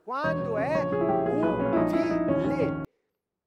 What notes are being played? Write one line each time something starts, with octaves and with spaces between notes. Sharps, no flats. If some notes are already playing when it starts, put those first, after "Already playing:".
E1 C#5
E1
C#3
A#1 C#5
A#1 G#4
E4
A#1 G4
A#2 G#4
B1 B4
A#2 C#4
E4
A#1 D#4
A#1 E4
E4
A#1 D#4
D#2 C#4
D#3 C#4
D#3 C#4